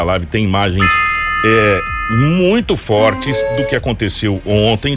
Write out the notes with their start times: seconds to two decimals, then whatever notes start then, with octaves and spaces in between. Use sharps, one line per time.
0.80 D#6 E6 A6 C7 D#7
2.97 C4
3.29 A4 C#5